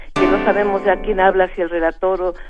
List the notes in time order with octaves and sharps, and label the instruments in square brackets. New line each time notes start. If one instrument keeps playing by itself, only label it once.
[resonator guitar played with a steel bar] F#3 G#3 A3 C4 D4 G4